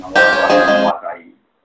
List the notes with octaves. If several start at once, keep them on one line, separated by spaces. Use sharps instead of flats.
F3 G4
C#4
F3 G#4
G#3